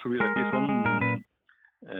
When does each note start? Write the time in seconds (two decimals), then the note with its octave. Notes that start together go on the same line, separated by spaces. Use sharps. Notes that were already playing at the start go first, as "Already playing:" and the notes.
0.20 G#3 A#4
0.36 G#3
0.53 G#3
0.69 G#3
0.85 A#2 A#4
1.01 A#2 B4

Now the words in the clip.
subir aquí son